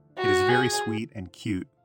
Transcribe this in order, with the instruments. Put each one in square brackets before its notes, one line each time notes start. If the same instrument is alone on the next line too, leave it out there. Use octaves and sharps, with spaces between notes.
[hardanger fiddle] F#4
G#4